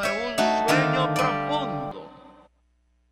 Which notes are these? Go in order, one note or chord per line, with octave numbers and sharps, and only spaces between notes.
C#5 E5
A3 D#4 F#4
D3 D#3 F4 A4
G3 D5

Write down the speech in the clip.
de un sueño profundo.